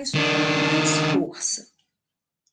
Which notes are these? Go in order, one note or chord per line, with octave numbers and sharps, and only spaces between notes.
D#3 D4